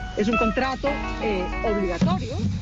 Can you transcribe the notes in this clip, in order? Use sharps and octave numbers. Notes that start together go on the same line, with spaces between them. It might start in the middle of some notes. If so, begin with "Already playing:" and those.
Already playing: F#5
E5
D#5
D#3 A3 D#4 G#4
F#4
F#4
G#4
G#4
F#4
E4
F#4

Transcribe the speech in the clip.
es un contrato eh, obligatorio